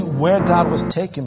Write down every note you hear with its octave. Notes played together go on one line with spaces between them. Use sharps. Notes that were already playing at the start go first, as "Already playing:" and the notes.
Already playing: G2 D#3 F#3 A#3
B1 A2 F3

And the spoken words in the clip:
where God was taking